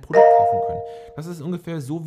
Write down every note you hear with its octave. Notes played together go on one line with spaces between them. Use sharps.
A#4 D#5 F5 A#5